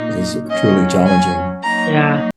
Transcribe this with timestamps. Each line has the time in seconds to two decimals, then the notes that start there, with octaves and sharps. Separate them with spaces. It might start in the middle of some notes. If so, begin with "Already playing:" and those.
Already playing: A#2 A#3 D#4
0.49 F#3 C#4 D#5
1.06 G#5
1.63 F#3 A#3 D#4 A#5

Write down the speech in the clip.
is truly challenging. Yeah.